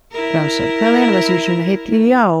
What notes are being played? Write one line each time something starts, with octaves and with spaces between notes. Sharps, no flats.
E4 A#4